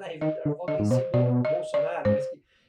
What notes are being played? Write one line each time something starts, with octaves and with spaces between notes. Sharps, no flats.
D#3 D#5
D3
D3 D#5
G#2
B2 C5
B2 D5
D#5
D5
G#2 C5